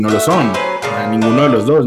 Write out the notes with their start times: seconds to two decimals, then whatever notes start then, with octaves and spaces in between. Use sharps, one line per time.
0.08 A3 F#4 D#5 E5
0.30 A3 C#4 E4 G4
0.54 F#3 C#4 B4 C5
0.82 A#2 C#3 F3
1.21 D#3 A3 D4 D#4